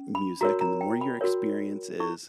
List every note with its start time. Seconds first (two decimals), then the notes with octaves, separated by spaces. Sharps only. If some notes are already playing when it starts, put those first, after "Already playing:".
Already playing: C#4
0.15 B5
0.41 F#4 A#4 C#5 A#5
0.61 A#5
0.81 G5
1.01 B5
1.21 F#4 A#4 C#5
2.00 E4 C#6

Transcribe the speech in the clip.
music and the more your experience is,